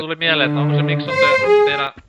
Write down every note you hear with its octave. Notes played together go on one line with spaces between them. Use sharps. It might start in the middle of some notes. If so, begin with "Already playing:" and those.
D3
C5
G#4